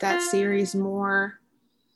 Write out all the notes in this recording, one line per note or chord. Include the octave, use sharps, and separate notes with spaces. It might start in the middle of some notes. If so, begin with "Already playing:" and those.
F4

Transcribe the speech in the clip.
that series more